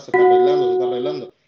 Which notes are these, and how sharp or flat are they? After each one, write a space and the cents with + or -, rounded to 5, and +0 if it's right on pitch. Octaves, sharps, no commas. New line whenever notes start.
F#4 +0 F#5 -30